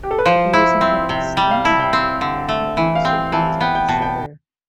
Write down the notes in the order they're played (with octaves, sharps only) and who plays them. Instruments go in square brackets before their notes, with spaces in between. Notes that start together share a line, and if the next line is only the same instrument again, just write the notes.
[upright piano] G4
A4
B4
[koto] F3 [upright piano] C5
[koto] E4 [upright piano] C5
[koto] C4 [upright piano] E5
[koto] C3 [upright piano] G5
[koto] G3 [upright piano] G5
[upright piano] F5
[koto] E4 [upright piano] A5
[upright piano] G5
[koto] C4
D3
A3
E3
[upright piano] F5
[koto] C4 [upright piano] G5
[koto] E3 [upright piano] A5
[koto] B3 [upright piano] G5
[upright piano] G5
[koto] B2 [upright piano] A5
[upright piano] G5